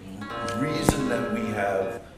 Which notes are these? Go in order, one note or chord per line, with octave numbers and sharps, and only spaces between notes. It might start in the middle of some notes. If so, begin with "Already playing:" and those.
C#4
A#2 C4
G#3
C#4
A#2 C4
A#2
A#2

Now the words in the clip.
the reason that we have